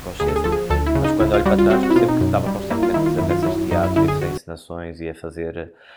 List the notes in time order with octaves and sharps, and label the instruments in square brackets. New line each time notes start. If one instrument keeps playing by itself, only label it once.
[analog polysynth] D2 G#4
A4
G#4
F3 A4
G#4
D2 A4
E4
C#3
D#4
C#2 E4
F4
G3 F#4
F4
C4 F#4
F#4
E4
B2 F4
D#4
F#2
G3
A#3 E4
F4
D#3 E4
F4
F#2 E4
F4
F#3 E4
F#2 D#4
E4
D3 E4
G#4
F#4